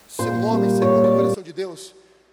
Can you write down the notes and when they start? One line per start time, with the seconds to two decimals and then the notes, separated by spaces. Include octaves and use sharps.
0.19 A#2 C5
0.51 G3 A#3
0.82 A#2 C#5
1.04 D5
1.15 G3 A#3